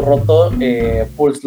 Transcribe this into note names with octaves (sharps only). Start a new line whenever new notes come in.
B2
G#2
D3 B3
B1 G2
D2